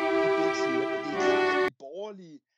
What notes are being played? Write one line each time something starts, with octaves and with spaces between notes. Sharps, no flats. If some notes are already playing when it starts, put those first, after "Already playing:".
Already playing: E4 G4
D4 F#4